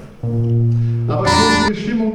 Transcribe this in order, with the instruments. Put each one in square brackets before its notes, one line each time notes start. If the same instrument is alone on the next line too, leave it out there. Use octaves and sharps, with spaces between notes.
[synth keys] A#2
[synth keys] F2 [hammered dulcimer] G3 A#5 B5 [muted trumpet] D4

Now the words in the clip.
Aber schon die Bestimmung